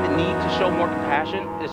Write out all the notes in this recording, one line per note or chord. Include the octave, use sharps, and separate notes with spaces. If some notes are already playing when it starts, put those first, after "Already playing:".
Already playing: F#2 B3 D#4 F#4
F#2
E2
F#2
G#2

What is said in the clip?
the need to show more compassion is